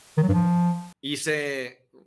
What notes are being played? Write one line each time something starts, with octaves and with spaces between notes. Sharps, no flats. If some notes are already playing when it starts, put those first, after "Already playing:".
D#3
F#3
G2
F3